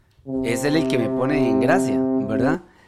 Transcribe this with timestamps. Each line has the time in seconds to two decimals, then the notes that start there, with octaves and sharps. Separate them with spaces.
0.28 C3
2.21 C3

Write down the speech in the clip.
Es Él el que me pone en gracia, ¿verdad?